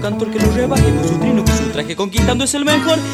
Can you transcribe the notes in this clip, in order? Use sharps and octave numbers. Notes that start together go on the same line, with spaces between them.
A3
F#3
D3
E3
D3
E3
A3